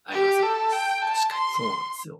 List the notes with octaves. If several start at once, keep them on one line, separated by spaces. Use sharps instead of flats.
G4
A4
G5
A5
C6